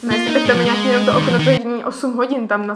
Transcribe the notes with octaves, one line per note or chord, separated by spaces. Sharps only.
F4
D#4
G#3
F3
G#3
D#3
G#3
F3
D#3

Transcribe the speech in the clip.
No jasně, tak tam je nějaký jenom to okno, to jediný 8 hodin tam na